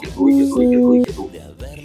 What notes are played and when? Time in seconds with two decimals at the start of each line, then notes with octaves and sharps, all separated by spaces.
0.19 C#4
0.56 B3